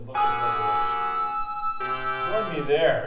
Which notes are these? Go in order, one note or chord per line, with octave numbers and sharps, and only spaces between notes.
F#2 G4 F#5 G#5 D#6 E6
E6
C3 G4